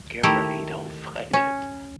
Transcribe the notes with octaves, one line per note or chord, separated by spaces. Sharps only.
D#3 A3 E4 G4 A#5
C#4